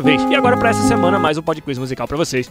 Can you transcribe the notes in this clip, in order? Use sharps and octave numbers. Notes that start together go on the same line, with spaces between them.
C4 G#4
G#2
C4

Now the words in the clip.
vez. E agora, pra essa semana, mais um Podquiz Musical pra vocês.